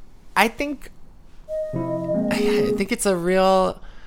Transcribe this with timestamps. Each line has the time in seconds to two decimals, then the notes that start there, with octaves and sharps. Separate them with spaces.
1.49 D#5
1.73 C3 F3 E4
2.14 G#3 A#3 C4
2.37 G#4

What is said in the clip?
I think I think it's a real